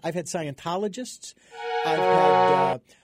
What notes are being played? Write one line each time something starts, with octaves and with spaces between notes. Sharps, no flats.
A#4 F#5 G#5
F#3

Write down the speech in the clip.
I've had Scientologists. I've had uh,